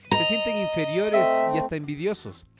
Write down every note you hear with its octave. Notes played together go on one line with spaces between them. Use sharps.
D#5 A#5
A3 C4 E5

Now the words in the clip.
se sienten inferiores y hasta envidiosos.